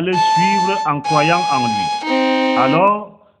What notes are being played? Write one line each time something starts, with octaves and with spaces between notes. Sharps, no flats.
A5
G#5
C4 D#4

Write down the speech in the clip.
le suivre en croyant en lui. Alors,